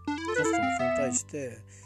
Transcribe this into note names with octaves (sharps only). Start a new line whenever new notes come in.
D4
E4
F4 A4
D4 B4
E4 A4
F5
C4
B3 E5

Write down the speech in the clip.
立てた目標に対して